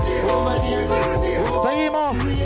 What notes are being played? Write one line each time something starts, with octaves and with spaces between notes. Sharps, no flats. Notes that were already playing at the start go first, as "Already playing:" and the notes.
Already playing: C5 E5 A5 C6
C5 E5 A5 C6
C5 E5 A5 C6
C5 E5 A5 C6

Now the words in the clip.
over there. over Seguimos,